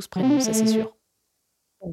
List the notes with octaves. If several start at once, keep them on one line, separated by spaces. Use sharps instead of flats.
F#3
C4
D4
C4
A3